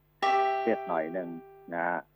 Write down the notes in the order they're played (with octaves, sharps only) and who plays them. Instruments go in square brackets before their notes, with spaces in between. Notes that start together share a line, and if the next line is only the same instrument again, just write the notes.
[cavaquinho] G4 E5 C#6